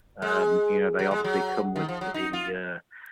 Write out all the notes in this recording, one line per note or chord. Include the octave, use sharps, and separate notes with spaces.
G#3
F#3
G#3
F#3
D#3
F3
F#3
D#4
F4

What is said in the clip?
Um, you know, they obviously come with the